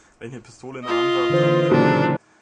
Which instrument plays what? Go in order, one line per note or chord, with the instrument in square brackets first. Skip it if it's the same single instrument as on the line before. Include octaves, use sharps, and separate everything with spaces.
[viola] F4 D#5
[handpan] D3 E3 C5
[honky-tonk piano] A#2 C#3 F#3 [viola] D4 [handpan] D#4